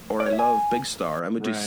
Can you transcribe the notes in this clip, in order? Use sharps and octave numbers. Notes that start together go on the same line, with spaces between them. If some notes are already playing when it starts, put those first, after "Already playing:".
D5
C#5
E5
G#5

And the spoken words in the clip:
Or I love Big Star, I'm going to do Right.